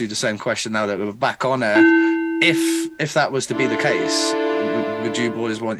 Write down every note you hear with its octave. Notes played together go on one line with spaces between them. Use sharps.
E4
D4 E4 F4 A4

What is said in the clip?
you the same question now that we're back on air. If if that was to be the case, w- would you boys want